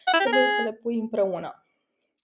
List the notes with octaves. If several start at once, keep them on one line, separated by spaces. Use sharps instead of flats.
F#5
E4
G4
A#4
G#4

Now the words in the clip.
trebuie să le pui împreună.